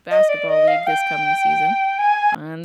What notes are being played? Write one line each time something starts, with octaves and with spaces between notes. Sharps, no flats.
D#5
D5
D#5
F5
G5
G#5